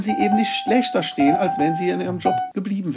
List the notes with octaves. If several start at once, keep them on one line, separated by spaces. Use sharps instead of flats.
G5
F#5
G5
F#5
F5
G5
F#5
G5
G5
F#5